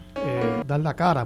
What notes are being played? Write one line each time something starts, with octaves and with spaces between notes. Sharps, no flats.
C#4
B3
A#3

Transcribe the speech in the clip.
eh, dan la cara?